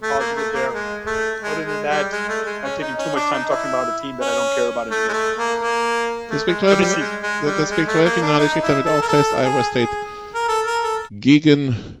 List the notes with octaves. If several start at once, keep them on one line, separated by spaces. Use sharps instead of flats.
A3
A#3
A3
A#3
G#3
A3
G#3
G#3
G3
G#3
A3
G#3
C#4
D#4
C#4
D4
D#4
E4
C#4
A3
G#3
A3
A#3
A#3
A3
G#3
G3
G3
G#3
G#3
G3
G#3
A3
A#3
D4
D#4
E4
A4
A#4
A4
G#4
G#4
A#4
A4
A#4
A4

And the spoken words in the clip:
positive there. Other than that, I've taken too much time talking about a team that I don't care about anymore. Das Big 12, Finale, das Big 12 Finale steht damit auch fest. Iowa State gegen